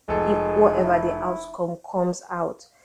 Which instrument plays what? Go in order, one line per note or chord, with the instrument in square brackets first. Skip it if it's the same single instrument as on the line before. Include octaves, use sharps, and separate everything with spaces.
[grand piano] F1 A4 [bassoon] G#3
[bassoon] E4